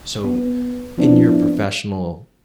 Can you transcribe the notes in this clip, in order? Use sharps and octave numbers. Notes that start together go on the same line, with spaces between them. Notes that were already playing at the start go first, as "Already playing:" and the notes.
B3
F3 B3 C4 D4 E4